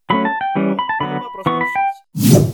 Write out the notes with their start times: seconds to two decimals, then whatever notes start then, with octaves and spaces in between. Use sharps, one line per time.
0.10 F#3 A3 C#4 B5
0.25 A5
0.41 G5
0.56 E3 G3 C#4
0.79 B5
0.89 A5
1.00 D3 F#3 B3 B5
1.46 E3 B3 C#6
1.61 B5
1.76 G5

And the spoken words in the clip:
Então, bom, bora para a próxima notícia.